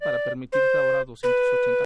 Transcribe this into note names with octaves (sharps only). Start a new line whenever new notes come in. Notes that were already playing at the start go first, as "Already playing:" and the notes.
Already playing: D5
C5
B4